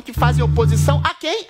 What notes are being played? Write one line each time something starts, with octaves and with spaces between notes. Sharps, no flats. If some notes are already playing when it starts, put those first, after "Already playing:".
D#2 D3 D#3
F2 D3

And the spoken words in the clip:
que fazem oposição a quem?